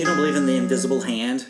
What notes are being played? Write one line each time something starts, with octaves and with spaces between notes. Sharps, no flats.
F#3 G#4